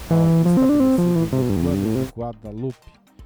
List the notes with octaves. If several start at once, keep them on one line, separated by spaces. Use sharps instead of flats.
E3
F3
C4
D4
C4
F3
E3
C3
B2
G2
E2
F2
G2
A2
C3